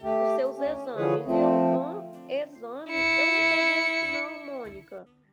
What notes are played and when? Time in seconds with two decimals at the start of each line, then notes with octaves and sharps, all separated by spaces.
0.01 A3 G4
0.57 C#4
0.96 D3 E3 F3 G#4 B4 C#5
1.26 F3 A3 C4
2.91 E4 C#7